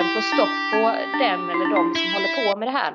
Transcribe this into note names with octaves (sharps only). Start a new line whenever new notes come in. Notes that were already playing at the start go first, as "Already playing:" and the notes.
Already playing: E4 G4
D4
C#4
D4
E4
D4
E4
E4